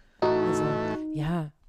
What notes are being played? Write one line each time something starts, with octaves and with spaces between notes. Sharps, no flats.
A2 E3 A3 D#4 F#4